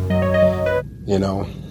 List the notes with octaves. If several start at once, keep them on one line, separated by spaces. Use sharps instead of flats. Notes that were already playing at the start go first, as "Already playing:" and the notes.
Already playing: F#2
F#3 D#5
F#3 C#5
D#5
F#3
B4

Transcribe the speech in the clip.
You know,